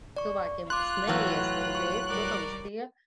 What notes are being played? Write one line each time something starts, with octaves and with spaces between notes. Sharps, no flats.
D5 C#6
F4 C6 D6 F#6
A2 E3 F#3 F5 C#6 F6
C#6
G3 A#4 D5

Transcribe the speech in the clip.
cilvēkiem, kas neiesniedz, jo ir, protams, tie,